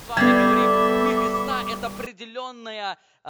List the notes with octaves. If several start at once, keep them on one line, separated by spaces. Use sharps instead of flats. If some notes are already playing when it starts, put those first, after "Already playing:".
G3 B3 A4 E5 F5 D6 G#6